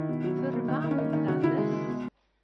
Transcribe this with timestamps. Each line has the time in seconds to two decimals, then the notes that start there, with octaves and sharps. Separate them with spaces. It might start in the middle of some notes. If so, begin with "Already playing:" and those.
Already playing: D#3 E4
0.09 B2
0.24 F#3
0.38 B2
0.53 A#3
0.68 D#3
0.84 D#3
0.91 C#4
0.98 A#3 D#4
1.13 D#3 D#4
1.28 C#3 F#4
1.43 C#3 E4
1.58 G#3 G#4
1.73 G#3
1.88 B2